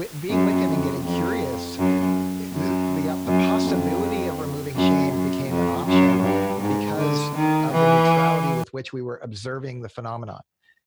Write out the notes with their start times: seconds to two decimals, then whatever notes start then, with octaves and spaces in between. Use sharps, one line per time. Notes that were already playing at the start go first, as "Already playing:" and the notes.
0.30 F#2
0.68 F2
1.04 F2
1.79 F#2
2.53 F#2
3.26 F#2
3.64 F2
4.76 F#2
5.13 F#2
5.49 F2
5.86 F#2
6.23 G2
6.61 G#2
6.98 D3
7.35 D#3
7.72 E3